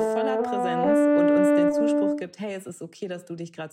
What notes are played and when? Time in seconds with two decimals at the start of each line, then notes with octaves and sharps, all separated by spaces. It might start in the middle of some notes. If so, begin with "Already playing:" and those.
Already playing: A3
0.39 B3
0.84 D4
1.71 D4